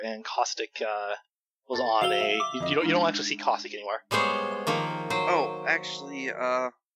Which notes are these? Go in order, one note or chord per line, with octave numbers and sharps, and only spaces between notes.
A4 A6
F#3 F5 E6 F7 G7
E5
D6
F2 D#5
G#3 D4 D#4
G3 G#3 B3 C5 C#5
D#3 F3 A#3
F#3 C5